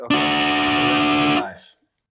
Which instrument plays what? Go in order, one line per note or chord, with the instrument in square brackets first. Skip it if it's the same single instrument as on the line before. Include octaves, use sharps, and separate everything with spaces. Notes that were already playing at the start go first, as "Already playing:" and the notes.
[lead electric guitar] D4 F#4